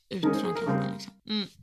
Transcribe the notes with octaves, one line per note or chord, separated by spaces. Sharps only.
D#3 G#3 C#4 A#4
C5
G#4
A#4
C#3 G3 C4